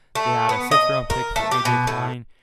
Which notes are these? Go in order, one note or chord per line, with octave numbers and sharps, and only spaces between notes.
A3
B3
D#5
A#4
A3
G4
B2
A2